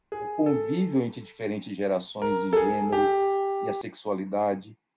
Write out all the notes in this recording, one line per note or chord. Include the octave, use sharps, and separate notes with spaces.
G#4
A4
A#4
A4
G#4
G4